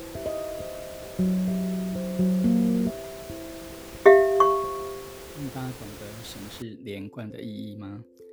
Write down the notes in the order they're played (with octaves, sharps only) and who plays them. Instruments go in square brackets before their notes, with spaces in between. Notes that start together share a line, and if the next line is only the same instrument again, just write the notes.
[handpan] D#5
F#3
F#3
A#3
[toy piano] G4 E5 F5
C#6